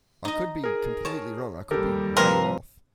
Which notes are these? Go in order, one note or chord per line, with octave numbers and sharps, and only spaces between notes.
D#4 D#5
G#4 A#4
C#5 A5
D#2 G3 G4 A4 A#4
C3 F3 C4 A#4 B4 C6